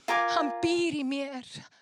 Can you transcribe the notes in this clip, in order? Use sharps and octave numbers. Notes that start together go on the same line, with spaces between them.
F4 A#4 G#5 D6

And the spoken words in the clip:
Hann býr í mér.